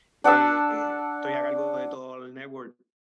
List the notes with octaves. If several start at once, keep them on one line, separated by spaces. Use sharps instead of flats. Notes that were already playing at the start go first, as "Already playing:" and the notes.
D4 F#5 A5 E6